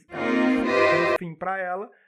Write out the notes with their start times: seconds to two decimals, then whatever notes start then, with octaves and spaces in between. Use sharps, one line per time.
0.13 A#3 C4 D#4 F4
0.66 F4 G4 B4 C5 D#5 E5